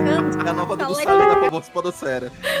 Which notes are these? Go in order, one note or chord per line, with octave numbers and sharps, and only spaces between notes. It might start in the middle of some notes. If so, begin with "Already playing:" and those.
Already playing: G#2 D#3 F#3
G4
G#4
G4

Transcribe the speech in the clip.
É a nova Tá do Salles da Podosfera.